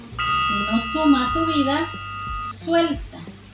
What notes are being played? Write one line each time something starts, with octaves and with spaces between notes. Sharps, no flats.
D#6 F6 B6 E7 F7